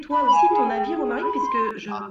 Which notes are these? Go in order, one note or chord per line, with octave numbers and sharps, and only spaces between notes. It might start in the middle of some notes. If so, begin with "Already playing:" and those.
B5
G#5
G#4
G5
G#4
B5
C6